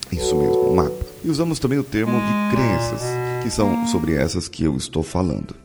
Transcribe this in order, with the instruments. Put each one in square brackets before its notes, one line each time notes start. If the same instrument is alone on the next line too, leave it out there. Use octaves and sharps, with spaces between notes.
[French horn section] F#3 F#4 A4 B4
[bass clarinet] G#3
A#2
B2
A#3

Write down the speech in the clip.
Isso mesmo, mapa. E usamos também o termo de crenças, que são sobre essas que eu estou falando.